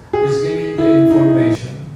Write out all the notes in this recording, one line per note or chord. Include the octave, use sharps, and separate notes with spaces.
G#4
E4
D#4